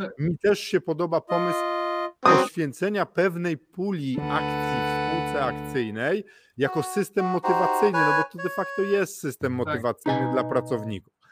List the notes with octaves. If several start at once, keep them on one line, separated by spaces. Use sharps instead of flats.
F4 D#5
F#3 C4 B4 G5 D#6
D2 D3 A4 B4 F#5
F#4
F#4
D#4 F#4 G4 C5
B4 C#5 G#5
C#5
G2
B2 D#4 B4 D#5 G#5 A#5